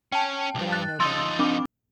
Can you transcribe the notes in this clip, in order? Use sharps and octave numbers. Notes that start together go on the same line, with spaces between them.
C#4 G5 A5
B1 G2
F#6 A6
F3 D#4 C6 E6 A6
C4 D4 D6